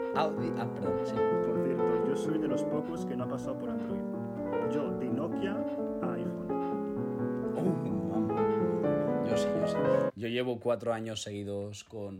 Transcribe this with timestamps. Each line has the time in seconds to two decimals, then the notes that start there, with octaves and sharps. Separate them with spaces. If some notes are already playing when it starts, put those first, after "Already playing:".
Already playing: C4 A#4
0.14 G#3
0.37 B2
0.61 B2
0.84 C4 A4
1.08 A3
1.16 A4
1.31 F3
1.55 F3
1.78 B3 A4
2.02 G#3
2.25 D#3
2.49 D4
2.72 B3
2.97 F#3
3.19 B2
3.43 D4
3.66 A#3
3.90 G3
4.13 A#2
4.36 D4
4.46 B4
4.53 A#4
4.60 A#3 A4
4.84 F#3
5.07 A2
5.32 C#4
5.54 D4
5.78 A3
6.02 F3
6.25 F3
6.49 C#4 G#4
6.72 G#3
6.96 B2
7.19 B2
7.43 A3
7.66 E3
7.90 A2
8.13 A2
8.29 G#4
8.37 G#3 A4
8.60 F3
8.83 D3 D5
9.07 B3
9.31 G#3 D5
9.55 E3
9.62 D#5
9.75 C#3 B4
9.85 C5
9.93 C#5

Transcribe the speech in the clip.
Audi. Ah, perdón, sí. Por cierto, yo soy de los pocos que no ha pasado por Android. Yo, de Nokia a iPhone. Oh, mamá, madre mía. Yo sí, yo sí. Yo llevo cuatro años seguidos con.